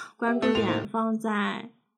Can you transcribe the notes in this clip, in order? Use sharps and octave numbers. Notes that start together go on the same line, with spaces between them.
B3 G4 E5
A3
A2 C6 F7
A#3 D#4 C5